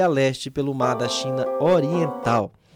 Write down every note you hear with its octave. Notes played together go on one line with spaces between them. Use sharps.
A3 A#3 G4 D5
C4 C5 G5 G#5
G4
A#3 B3 C#4 F#5
B3 C#4 G4 G5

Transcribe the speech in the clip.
a leste pelo Mar da China Oriental